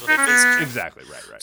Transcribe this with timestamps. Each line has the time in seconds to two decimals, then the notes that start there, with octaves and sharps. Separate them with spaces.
0.08 D#4
0.17 C#4
0.26 B3